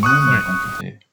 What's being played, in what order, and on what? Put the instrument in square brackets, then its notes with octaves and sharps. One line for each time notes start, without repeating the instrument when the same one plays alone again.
[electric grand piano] C#6 D#6 F#6